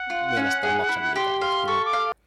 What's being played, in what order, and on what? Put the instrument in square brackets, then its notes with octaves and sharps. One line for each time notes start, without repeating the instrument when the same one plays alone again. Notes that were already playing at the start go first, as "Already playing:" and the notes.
Already playing: [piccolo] F#5
[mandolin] F4
C#4
G#4
E4
[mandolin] G4 [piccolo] C6
[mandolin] F5 [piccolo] C6
[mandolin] A4 [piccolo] C#6
[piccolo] D6
[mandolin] F5